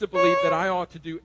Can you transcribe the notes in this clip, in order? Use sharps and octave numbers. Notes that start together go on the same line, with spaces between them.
C#5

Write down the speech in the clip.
to believe that I ought to do